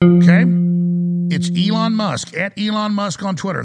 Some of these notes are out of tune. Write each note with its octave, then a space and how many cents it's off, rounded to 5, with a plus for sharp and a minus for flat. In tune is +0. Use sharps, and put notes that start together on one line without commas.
F3 +0